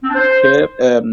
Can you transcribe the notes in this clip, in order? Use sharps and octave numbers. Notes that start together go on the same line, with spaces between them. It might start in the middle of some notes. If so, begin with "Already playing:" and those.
C4
D4
C5